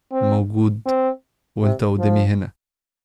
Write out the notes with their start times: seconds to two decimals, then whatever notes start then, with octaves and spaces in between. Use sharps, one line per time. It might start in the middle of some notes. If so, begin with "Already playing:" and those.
0.12 C4
0.86 C4
1.62 C3
1.99 F3